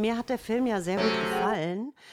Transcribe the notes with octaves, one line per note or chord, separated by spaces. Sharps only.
C3 F#3 A3 C#4
G#4 F#5 G5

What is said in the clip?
Mir hat der Film ja sehr gut gefallen,